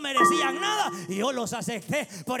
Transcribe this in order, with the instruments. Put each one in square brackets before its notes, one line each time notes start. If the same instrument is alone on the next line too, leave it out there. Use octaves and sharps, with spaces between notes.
[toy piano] F4 D6